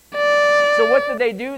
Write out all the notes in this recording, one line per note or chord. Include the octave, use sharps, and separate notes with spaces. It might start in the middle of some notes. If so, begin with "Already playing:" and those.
D5